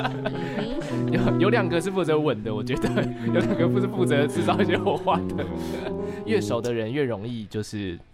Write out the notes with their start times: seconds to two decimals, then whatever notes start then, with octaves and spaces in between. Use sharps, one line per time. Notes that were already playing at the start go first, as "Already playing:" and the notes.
Already playing: C3 A4
0.14 G#4
0.33 G#4
0.53 D4
0.62 C#4
0.72 D4
0.91 B2 E4
1.10 F4
1.29 E4
1.56 G4
1.67 F#4
2.05 C#3
2.43 B2
2.74 E4
2.82 B2 F4
3.20 A#2
3.29 E4
3.38 D#4
3.48 D4
3.58 B2 C#4
3.78 G#3
3.97 B2 G#3
4.16 G3
4.35 G#2 G3
4.41 F#3
4.49 F3
4.56 F#3
5.11 F#2 F3
5.30 E3
5.50 E2 F#3
5.69 G3
5.87 F2 G3
5.99 G#3
6.09 G3
6.26 G#2